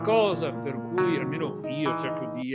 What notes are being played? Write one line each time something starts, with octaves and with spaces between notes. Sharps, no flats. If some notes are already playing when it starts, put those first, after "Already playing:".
Already playing: A#2 E3 E4
A#2
A#2
A#3
A#3
D#3 F#3
D#3
G#3
D#4
E3 D#4
D#4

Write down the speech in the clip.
cosa per cui almeno io cerco di